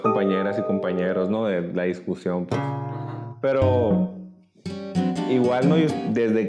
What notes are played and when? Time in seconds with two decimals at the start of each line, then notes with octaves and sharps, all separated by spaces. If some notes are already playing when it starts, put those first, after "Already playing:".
0.04 G4 A4 D#5 D#6
2.51 A#2 C#3
3.62 G2 D#4
3.91 F#3
4.66 G3 C#4
4.95 F#3 B3 C4 D4
5.15 G#3 B3 D4 F#4 G4 F5
5.44 G#3 C#5
5.62 B2 F3 G#3 B3 C4
5.89 A#3 B3 C#4 D#4 G4 G#5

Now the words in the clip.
compañeras y compañeros, ¿no? De la discusión, pues. Ajá. Pero igual, ¿no? Yo desde